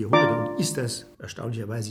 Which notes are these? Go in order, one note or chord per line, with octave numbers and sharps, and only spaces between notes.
D4 F4 D5 A#5 D6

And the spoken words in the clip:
Jahrhunderte und ist das erstaunlicherweise